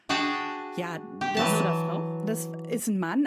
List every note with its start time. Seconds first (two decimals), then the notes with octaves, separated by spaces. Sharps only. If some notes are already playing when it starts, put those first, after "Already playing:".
0.09 D4 F#4 G#4 G5 A5
1.21 G4
1.37 E3 F#3 A5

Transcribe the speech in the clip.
Ja, das, Mann oder Frau? das ist ein Mann.